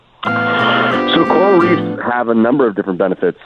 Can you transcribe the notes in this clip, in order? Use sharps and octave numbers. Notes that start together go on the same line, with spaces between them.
A2 E3 B3 F5
B2 A3 E4 A4
B3 D4 F4 G4 C5
A3 C4 F4
A2 F3 B3 D4 G4 A4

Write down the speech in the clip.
So coral reefs have a number of different benefits.